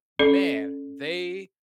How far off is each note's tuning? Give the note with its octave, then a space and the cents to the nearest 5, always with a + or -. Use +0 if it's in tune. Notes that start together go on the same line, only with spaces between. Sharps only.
C#4 +0 A4 -15 D5 +5